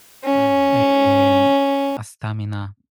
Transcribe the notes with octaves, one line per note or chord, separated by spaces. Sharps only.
C#4